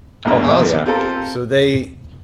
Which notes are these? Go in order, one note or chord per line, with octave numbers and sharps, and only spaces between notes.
A#1 D#2 G#2 B2 A#3 A#5
C4 F4 G4 A4 A#4 C5